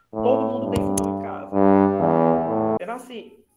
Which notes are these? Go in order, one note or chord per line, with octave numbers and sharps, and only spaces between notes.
A2
G2
G2
E2
A2